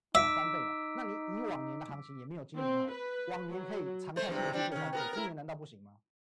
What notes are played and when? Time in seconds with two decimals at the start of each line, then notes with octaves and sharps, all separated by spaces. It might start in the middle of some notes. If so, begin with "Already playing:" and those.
0.15 D#4 E5 D6 E6 B6 D7
2.57 C4
2.91 B4
3.51 F#3
4.16 A3 C5
4.28 E2 G2 C3
4.53 G3 C4 D4
4.72 D#3 C#4
4.93 B3 F#4 A#4
5.13 E4 A#4